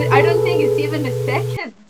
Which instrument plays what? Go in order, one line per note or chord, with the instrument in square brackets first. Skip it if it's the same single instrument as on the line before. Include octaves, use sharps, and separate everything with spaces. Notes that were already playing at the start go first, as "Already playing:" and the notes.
Already playing: [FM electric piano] B2 A4 B4
G#4
A4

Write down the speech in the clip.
I don't think it's even a second.